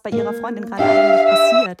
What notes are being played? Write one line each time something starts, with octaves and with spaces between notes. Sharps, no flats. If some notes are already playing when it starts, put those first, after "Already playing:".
A#3
D4 G4 E5 F5
E6